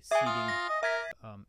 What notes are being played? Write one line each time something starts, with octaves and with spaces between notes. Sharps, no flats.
G#4 E5 G#5
F4 D#6
A#6
D#5
A#4 E5 G#6 B6